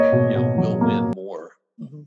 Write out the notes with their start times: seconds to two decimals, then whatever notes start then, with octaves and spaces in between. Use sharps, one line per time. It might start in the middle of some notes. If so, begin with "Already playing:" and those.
Already playing: A#3 C#5 D#5
0.12 B2
0.35 B2
0.58 F#3
0.81 A#3